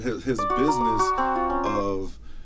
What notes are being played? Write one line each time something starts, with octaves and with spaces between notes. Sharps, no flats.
D5
F#4
A#5
D6
F#4
C4
F4
C#4
C5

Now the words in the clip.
his, his business of